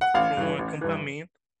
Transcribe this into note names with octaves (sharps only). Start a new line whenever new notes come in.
F#5
A1 F5
G2 E3
A1
G2 E3